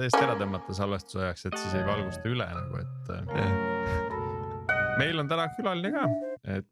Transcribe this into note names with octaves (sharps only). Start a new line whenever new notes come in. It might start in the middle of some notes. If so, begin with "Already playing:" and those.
A#3 C#4
A3 G4 D#5 F#5 A5 C#6
F1 E3 F#3 C#5
C3 D#6
F#2 F3 A3 C#4 A#4
C#2 F#2 B2 A4 B5 A#6
B1 G2 D#5 F#5
F#5
D4
D#4 E5 F5
C5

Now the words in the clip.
eest ära tõmmata salvestuse ajaks, et siis ei valgusta üle nagu, et yeah. meil on täna külaline ka, et